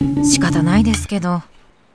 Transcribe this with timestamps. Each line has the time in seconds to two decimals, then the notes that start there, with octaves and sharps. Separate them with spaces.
0.01 C#3 C#4
0.17 D4
0.25 C#3
0.33 C#4
0.50 C#3 D4
0.75 E2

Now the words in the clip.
仕方ないですけど。